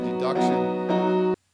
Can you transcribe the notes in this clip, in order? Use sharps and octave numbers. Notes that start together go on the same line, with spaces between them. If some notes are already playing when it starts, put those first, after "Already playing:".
Already playing: F#3 B3 D#4 F#4
F#3 B3 D#4 F#4
F#3 D#4 F#4